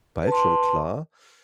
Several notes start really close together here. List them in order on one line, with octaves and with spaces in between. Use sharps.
B4 A5 C6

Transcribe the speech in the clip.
bald schon klar.